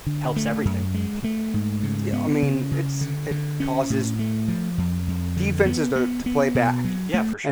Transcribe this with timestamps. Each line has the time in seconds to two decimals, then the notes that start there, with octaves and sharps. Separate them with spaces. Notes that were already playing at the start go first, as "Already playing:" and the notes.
0.06 D3
0.36 A3
0.65 F#2
0.94 G#3
1.24 A3
1.54 G#2
1.83 C#3
2.13 B3
2.42 C#3
2.71 C#3
3.01 D3
3.31 D3
3.60 C#4
3.90 A2
4.19 A3
4.48 F3
4.78 F2
5.08 F2
5.37 D3
5.66 B3
5.96 B3
6.26 B3
6.55 B2
6.84 F#3
7.14 A3